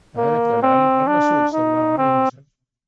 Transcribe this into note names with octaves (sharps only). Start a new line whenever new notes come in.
A#3
C4
D4
D#4
C4